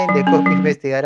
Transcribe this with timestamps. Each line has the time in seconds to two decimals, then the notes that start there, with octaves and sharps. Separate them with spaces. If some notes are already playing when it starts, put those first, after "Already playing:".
Already playing: G#5 B5
0.09 F#3
0.27 C#4
0.46 F#3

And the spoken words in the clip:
a investigar,